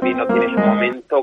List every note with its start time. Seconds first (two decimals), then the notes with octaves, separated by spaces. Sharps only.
0.02 C4
0.29 A#3
0.57 G#3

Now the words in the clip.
vino tiene su momento,